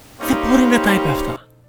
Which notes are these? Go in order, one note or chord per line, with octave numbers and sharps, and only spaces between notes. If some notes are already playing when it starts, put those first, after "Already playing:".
G3 A#3 C#4 D#4 G4 C5